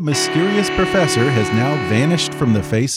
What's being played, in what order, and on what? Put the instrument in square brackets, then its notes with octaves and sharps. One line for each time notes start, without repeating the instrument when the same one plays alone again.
[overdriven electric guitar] D3 E4 [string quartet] F#4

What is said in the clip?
mysterious professor has now vanished from the face